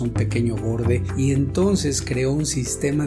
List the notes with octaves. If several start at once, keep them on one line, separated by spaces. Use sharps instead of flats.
G#2
F#2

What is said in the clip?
un pequeño borde y entonces creó un sistema